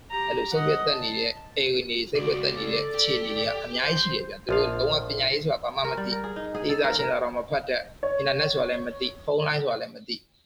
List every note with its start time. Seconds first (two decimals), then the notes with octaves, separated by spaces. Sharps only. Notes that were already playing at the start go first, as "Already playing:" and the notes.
0.11 G4 A#5
0.52 D#5 F#5
0.92 A5
2.15 C#2 F#4 D5
2.55 A4
2.94 G4
3.80 C5
4.49 A#1 F3 F5
5.84 A#4
5.97 G3
6.12 A#4
6.24 G#4
6.36 D#4
6.55 G#4
6.69 A4
6.84 A#4
6.99 A#4
8.03 C#5